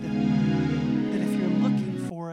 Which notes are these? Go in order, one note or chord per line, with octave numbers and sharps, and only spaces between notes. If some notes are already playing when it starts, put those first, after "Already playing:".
Already playing: D#2 C#3 G#3 B3 D#4 F5 G#5
F#4 A#4
C#3 G#3 B3 D#4 G#4
G#4
B2 F#3 C#4 F#4